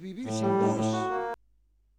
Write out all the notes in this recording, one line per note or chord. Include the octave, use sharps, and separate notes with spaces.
A2
G3
A2
A2
F#4
A#3